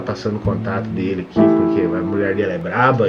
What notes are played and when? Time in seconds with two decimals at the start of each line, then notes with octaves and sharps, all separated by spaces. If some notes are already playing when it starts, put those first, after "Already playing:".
Already playing: F#3 C#4
0.45 A2
1.36 C#3 E3 A3 E4 G4